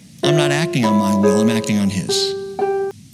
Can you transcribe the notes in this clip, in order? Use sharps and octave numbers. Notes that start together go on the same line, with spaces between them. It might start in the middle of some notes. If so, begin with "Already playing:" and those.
F4 C5 E5
E4 C#5 B5
E4 G#4 C5 C#5
G4
G4 G5